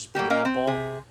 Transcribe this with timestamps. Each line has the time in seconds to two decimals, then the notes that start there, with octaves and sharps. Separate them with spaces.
0.15 F#3 G3 A#3 G4
0.30 A#3 C#4 A#4 D#5 F5
0.45 C4
0.67 C3 G#4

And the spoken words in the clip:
is putting that ball.